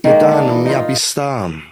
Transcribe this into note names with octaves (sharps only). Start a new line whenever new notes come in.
D#3 G#3 A#3
D4
E3 D#5
D#4 F4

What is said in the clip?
Ήταν μια πίστα